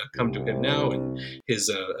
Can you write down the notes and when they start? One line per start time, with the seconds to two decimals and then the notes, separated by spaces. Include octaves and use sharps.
0.15 C2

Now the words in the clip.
come to him now, and his